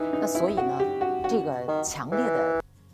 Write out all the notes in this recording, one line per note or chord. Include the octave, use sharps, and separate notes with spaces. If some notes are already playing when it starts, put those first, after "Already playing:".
Already playing: E3 D#4
D#4
E4
F#4
G4
F#4
F#4
D#3
E3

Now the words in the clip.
那所以呢，这个强烈的